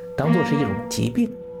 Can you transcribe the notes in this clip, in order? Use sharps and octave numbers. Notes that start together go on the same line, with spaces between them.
A#3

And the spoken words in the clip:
当做是一种疾病。